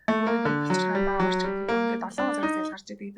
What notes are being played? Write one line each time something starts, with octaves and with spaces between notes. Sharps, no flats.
A3
A#3
D3
F#3
G3
F#3
G3
A#3
D4
D#4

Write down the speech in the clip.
бүрний дэд булчирхаан дааварч гэдэг юм ингээд олон газараас ялгарч идэг.